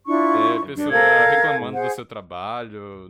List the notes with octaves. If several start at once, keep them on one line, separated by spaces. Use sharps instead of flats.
D4 E4 F4 C#6
D4
A4 A#4 F5 G#6
G#4 C5 F#5